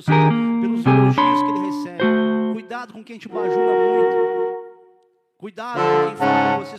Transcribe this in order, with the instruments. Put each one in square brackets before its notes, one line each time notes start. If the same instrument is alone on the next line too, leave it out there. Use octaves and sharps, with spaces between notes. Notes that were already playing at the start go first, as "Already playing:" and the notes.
[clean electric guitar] D#3 D4 G4 G#4 A#4
A#3
C3 G3 C4 G4 G#4 G#5
D4 C#5 B5 C6
A3 F#4 C5
[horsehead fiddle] F#4 A#4
[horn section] D3 F3 A4
G#2 C#3 C#4 F#5 A5